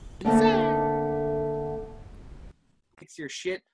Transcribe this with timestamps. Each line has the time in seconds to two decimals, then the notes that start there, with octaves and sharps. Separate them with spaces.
0.25 D3 A3 A#3 C4